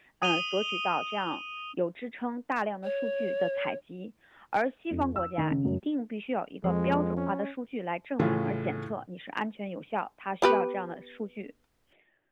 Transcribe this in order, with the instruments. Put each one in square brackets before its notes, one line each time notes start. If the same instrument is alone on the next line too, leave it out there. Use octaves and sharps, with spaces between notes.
[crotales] D#6 D#7 F7 G7
[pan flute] C#5
[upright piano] F2
E6
D#3
C#3
F#2
[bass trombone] F2 [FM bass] F3 [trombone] G#3
[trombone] C#4
[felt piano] A2 C#3 E3 A3 C#4 F4
[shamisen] B3 G4 B4